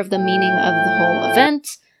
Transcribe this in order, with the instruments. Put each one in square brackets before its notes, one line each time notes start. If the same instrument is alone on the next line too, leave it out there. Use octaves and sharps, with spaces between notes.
[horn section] A2 F3 A3 G5